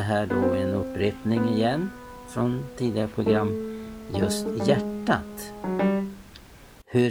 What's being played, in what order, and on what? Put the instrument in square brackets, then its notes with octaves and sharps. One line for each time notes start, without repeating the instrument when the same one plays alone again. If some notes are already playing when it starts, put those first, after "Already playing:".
[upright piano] B3
C4
B3
A3
G3
G#3
A3
G3
G#3
F#3
G3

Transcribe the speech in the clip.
här då är en upprepning igen från tidigare program, just hjärtat. Hur